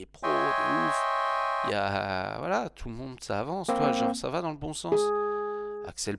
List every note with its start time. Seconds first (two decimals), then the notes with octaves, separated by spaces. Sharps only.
0.23 C#5 D#5 E5 G5 G#5 C6
3.69 A#3 C4
4.92 G#4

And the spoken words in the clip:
est pro de ouf. Il y a voilà, tout le monde, ça avance, toi. Genre, ça va dans le bon sens. Axel